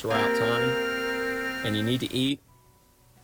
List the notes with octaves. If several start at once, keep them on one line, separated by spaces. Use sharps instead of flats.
A#3 C4 G4 A#4 F6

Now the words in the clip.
throughout time, and you need to eat,